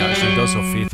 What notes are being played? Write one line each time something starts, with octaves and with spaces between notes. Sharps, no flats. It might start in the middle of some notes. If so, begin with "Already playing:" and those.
F#3
G3
F#3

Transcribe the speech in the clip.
actually does have faith